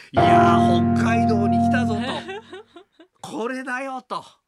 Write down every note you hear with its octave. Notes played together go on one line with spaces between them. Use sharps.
G2 A#2 C#3 F#3 A#3 E4 G4 F5